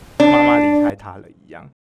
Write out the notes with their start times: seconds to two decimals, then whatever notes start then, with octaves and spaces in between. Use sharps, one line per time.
0.20 D4